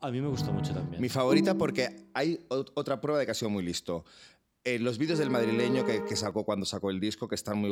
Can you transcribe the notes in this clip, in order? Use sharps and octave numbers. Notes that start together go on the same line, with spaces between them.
F1 C2 G#2 D3 D#3 B3
G3 E4 G4
G#3 A#4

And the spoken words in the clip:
A mí me gustó mucho también. Mi favorita porque hay ot- otra prueba de que ha sido muy listo. En los vídeos del madrileño que, que sacó cuando sacó el disco, que están muy